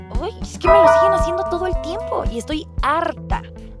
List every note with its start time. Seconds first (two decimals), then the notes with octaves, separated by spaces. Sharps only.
0.63 E5 B5 D#6 E6 D#7 E7
0.84 A#5 D6 F#6